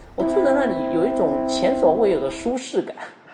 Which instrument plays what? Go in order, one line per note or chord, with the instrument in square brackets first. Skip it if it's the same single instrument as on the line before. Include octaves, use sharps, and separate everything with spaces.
[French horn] C4 [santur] E4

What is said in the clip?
我住在那里有一种前所未有的舒适感。